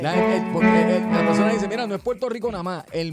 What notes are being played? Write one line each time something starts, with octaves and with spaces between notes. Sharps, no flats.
F#3 A3
F#3 A3
E3 G#3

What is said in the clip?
La, el- porque el- la persona dice, mira, no es Puerto Rico nada más, el